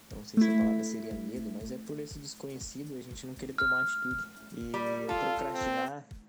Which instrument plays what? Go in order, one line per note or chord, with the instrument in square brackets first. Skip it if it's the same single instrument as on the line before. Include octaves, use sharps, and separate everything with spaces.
[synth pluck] A3 E4
[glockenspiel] F6
[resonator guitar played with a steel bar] G3
[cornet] F4 [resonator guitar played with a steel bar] A4
[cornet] C4